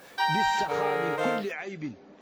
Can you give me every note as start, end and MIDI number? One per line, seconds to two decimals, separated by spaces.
0.18 0.64 79
0.18 0.64 82
0.68 1.14 50
0.68 1.14 68
0.68 1.14 70
1.18 1.38 51
1.18 1.38 69
1.18 1.38 72
1.18 1.38 77